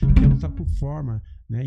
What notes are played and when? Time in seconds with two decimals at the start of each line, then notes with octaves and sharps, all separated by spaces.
0.02 C#3
0.09 G3
0.16 C4
0.23 C#3
0.30 C#4